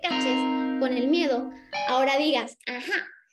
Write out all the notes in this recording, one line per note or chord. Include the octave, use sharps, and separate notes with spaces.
C4 D#4 F4 A#4
D5 G5 G#5